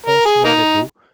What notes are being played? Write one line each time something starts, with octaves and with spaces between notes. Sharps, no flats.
A#4
G#4
A#3 D#4